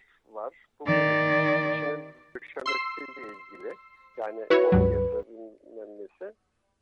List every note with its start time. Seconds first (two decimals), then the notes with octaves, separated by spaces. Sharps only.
0.86 D#3 D5
2.66 C6 E6 C7
4.50 E4 F#4 B4 C#5
4.72 C#2 G2 F#3